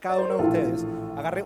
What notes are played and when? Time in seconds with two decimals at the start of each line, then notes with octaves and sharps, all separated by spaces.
0.09 D5
0.19 C5
0.29 A#4
0.39 A#1 A2 E3 F4 A4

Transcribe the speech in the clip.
cada uno de ustedes. Agarre